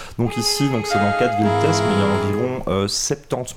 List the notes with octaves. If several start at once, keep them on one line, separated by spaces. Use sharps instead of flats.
G#4 A4
D#4 F5 F6
G#2 E3 C4 E4 G#4 A#4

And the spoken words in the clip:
Donc ici, donc c'est dans quatre villes test, mais il y a environ euh, 70